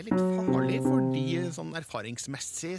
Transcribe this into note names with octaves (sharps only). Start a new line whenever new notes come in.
F#3
C3
C3